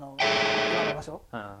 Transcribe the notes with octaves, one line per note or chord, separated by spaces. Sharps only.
G#4 A4 C5 C#5 E5 G5